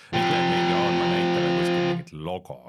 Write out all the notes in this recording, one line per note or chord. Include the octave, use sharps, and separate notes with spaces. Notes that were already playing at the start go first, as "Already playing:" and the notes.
F3 G4